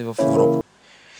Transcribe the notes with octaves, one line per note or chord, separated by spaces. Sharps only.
C#3 E3 A#3 C#4 E4 C#5
A#4